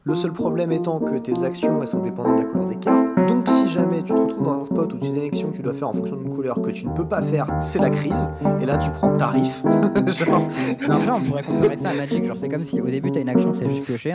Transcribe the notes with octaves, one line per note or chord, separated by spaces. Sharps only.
F3
A#3 D#4 G4
F3
A#3 D#4 G4
F3
A#3 D#4 G4
F#3
A3 C4 E4 A4
F#3
A3 C4 E4 A4
F#3
A3 C4 E4 A4
F#3
A3 C4 E4 A4
C#3
F#3 A3
C#3
F#3 A3
C#3
F#3 A3
C#3
F#3 A3
D#2
D3 G3
D#2
D3 G3
D#2
D3 G3
D#2
D3 G3
C3
D#3 G#3 B3 E4
C3
D#3 G#3 B3 E4
C3
D#3 G#3 B3 E4
C3
D#3 G#3 B3 E4
C#3
F#3 A#3
C#3
F#3 A#3
C#3
F#3 A#3
C#3